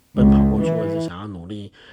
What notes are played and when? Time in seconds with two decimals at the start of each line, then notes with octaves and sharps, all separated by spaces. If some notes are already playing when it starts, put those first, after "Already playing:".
0.18 C#2
0.60 E3